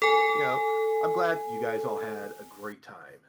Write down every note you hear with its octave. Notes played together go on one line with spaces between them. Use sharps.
A4 G#5